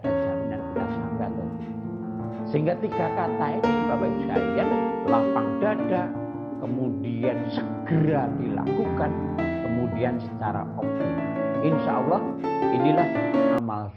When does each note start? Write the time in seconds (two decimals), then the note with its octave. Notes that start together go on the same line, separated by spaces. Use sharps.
0.04 E2 C#4 C#5
0.22 E2
0.41 E2
0.58 E2
0.76 A2 A#3 A#4
0.94 E3
1.12 A3
1.30 E3
1.48 A3
1.66 A2
1.84 F3
2.03 A2
2.19 A#2
2.38 A3
2.56 A3
2.74 A3
2.92 A2 A4
3.10 A2
3.27 A#3 A4
3.45 A#3
3.63 D2 A#3 A#4
3.81 D2
3.99 G3
4.17 C#3
4.35 G3 A#3 A#4
4.54 G3
4.63 A4
4.71 G3 A#3 A#4
4.89 A#3
5.07 A#3 C#4 C#5
5.25 G3
5.44 A#3
5.62 A#2
5.79 A#2 D4 D5
5.97 A#2
6.15 A#2
6.34 A#2
6.52 C#3
6.69 C#3
6.87 C#3
7.05 C#3
7.23 A#3 D4 D5
7.40 A2
7.58 A2
7.77 A2
7.95 C#2
8.13 C#3
8.30 E3
8.49 C#2
8.66 D3 G4 G5
8.85 F2
9.03 A3
9.21 D3
9.38 F2 E4 E5
9.57 F2
9.75 E3
9.92 A#3
10.11 A#3
10.28 A2
10.46 E3
10.64 A2
10.82 A3 C#4 C#5
11.00 E3 D4 D5
11.18 A2 E4 E5
11.36 A2 C#4 C#5
11.54 A#2 C#4 C#5
11.72 A#2 A#3 A#4
11.89 A3 A4
12.08 F3 A4
12.26 C#3
12.43 C#3 A4 A5
12.62 C#3 G4 G5
12.79 C#3 F4 F5
12.97 A#3 E4 E5
13.15 A#2 D4 D5
13.34 A#3 C#4 C#5